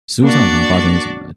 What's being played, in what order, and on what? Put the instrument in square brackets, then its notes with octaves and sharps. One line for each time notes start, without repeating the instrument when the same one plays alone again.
[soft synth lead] A#3 [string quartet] D4 F#4 D5